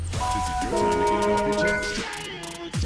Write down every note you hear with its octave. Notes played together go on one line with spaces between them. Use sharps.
F#5 B5
G#3 F4 A#4 B4 E5 A#5
D#5
B4 F#6 C7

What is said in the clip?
This is your time to get it off your chest.